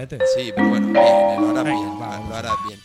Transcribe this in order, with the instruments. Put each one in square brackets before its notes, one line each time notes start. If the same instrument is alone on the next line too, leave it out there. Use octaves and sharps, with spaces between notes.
[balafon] C5
G#3 B3 C#4 D4 E4
C#5 D5 F5 G5 A#5 B5
D#4
G#5 B5
C#6